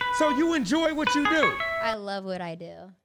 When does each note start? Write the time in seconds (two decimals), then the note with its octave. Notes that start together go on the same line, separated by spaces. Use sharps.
0.01 B4
1.07 B4
1.25 G#4
1.43 C#5
1.60 E5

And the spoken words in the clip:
So you enjoy what you do? I love what I do.